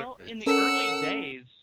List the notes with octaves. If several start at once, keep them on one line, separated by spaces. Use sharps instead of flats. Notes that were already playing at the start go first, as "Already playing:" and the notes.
C#4 A4 A#4 F#5 E6